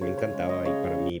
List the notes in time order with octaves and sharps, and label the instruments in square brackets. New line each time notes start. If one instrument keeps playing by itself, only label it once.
[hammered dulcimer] C#3 C#5
C#5
G#3
D#5
C#3 C#5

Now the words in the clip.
me encantaba y para mí